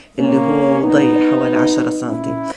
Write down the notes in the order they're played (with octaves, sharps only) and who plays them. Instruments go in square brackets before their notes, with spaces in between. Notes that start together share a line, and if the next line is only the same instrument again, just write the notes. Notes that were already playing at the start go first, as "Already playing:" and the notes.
[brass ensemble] A#2 A#3 C#4
A#2 B3 D#4
B2
A#2 C#4 E4